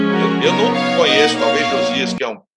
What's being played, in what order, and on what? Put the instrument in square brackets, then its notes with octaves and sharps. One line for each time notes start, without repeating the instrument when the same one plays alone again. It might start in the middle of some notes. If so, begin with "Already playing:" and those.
Already playing: [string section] F3 G#3 C#4
F#4 A#4
C#3 F#3 B3 D#4 A#4 C#5
C#5 F5
B2 A#3 D#4 D#5 F#5
C#5 F5
B2 F#3 A#3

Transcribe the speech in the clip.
eu, eu não conheço, talvez Josias, que é um